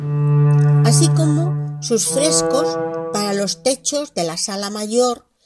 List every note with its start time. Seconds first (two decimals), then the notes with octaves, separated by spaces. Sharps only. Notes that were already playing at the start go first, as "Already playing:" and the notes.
Already playing: D3
2.09 E3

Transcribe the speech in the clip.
así como sus frescos para los techos de la sala mayor